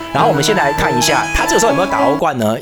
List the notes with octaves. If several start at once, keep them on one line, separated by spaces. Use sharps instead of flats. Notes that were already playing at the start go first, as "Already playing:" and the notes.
Already playing: E4
G#5
D#3
F#5
E4
A5
D#3 A5
G#5
E4
G#5
E4
A5
C#4 G#5
B5
C#4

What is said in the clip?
然后我们先来看一下，他这个时候有没有打欧冠呢？